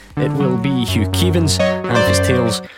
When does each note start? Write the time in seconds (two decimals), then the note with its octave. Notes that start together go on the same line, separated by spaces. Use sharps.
0.17 D3
0.40 F#3
0.65 F#3
0.88 F#2
1.13 F#2
1.35 F#2
1.59 F#3 C#5 D#5
1.84 F#3
1.95 C5 D5
2.07 F#2
2.31 F#3